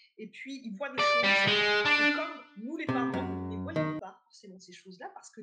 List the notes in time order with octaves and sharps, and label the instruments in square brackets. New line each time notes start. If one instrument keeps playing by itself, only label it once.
[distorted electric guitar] D5
G3
G#3
D4
[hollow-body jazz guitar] C3
F#2
D#3